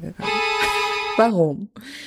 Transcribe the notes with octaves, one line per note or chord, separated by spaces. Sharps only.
G#4 A4 B5 D#6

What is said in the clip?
gegangen? warum?